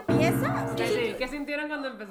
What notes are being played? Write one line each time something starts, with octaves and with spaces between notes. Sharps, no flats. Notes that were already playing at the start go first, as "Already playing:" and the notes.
C2 A#2 C#3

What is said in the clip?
empieza, Ok, yo sí. ¿Qué sintieron cuando empezó?